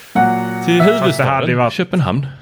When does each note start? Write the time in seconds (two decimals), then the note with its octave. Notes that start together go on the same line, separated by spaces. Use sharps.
0.15 A#2 F#3 F#5
0.80 E5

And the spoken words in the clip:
till huvudstaden, varit- Köpenhamn.